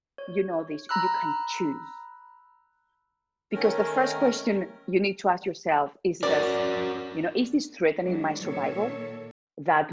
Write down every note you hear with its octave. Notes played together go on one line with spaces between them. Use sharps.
C#5
A#5 B5 E6 F#6
D#3 A3 C#4 A#4
C#4 F#4 A#4 D5
E3 F#3 G#3 A#3 D4
A#2 D#3 A#3 A4 C#5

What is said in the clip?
you know this you can choose. Because the first question you need to ask yourself is this you know is this threatening my survival? That